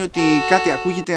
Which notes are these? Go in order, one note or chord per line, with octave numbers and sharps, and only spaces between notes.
F#4 A4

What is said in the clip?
ότι κάτι ακούγεται